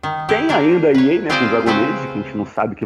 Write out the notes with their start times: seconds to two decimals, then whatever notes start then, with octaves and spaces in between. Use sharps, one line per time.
0.03 D#3
0.29 E4 G4
0.49 A#3 D4 A#4
0.94 B4 C#5
1.30 C4 F4 G4 G#4 C5 D5
1.66 C#3 A3 C4 C#4 B4 C5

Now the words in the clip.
Tem ainda a EA, né, com Dragon Age, que a gente não sabe o que